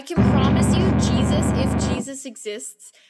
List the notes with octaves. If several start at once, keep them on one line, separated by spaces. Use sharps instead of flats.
D#2 G#2 B2 G3